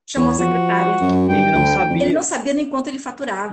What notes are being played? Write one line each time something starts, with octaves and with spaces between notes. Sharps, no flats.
E2 C#5
F3 F#4
F#2
G2 G5
D2
F2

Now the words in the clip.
Chamou a secretária. Ele não sabia. Ele não sabia nem quanto ele faturava.